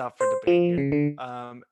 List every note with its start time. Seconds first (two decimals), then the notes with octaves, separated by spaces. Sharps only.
0.21 C5
0.47 F3
0.78 C#3
0.92 D3